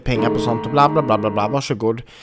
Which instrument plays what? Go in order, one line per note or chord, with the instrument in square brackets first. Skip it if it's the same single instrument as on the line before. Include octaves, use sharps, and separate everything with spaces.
[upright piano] G#2 D#3 A3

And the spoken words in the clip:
pengar på sånt och bla bla bla bla bla, varsågod.